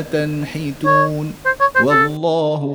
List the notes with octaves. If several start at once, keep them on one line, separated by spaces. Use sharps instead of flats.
C#5
C5
C#5
C5
A4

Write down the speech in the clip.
تنحتون؟ والله